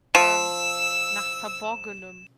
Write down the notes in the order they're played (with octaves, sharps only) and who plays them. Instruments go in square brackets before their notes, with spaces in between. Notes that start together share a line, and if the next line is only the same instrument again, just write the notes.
[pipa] F3 [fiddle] E6 [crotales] E7